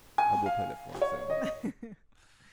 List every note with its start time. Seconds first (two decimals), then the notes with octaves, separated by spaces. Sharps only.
0.18 G#5
0.46 F5
1.02 C#5
1.30 D#5